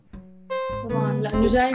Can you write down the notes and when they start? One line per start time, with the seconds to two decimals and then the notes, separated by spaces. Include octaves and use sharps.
0.13 F#3
0.50 C5
0.69 G#1 G#2
0.89 C#3 G3 B3
1.33 E1 B1 C4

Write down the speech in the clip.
طبعا لأنه جاي